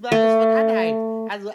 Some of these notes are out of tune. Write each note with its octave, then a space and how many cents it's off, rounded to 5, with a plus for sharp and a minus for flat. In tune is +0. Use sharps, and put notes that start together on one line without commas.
A3 +25